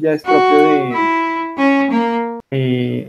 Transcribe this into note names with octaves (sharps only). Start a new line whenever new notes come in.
F#4
E4
C#4
A#3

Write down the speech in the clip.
ya es propio de, eh,